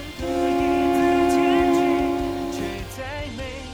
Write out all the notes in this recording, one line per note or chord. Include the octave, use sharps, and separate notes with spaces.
C#4 F4